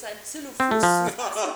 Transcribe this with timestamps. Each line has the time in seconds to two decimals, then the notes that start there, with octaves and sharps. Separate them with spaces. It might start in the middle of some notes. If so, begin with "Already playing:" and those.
0.60 C4
0.71 A3
0.83 F3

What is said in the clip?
seinen Zillow-Fuß zu fassen,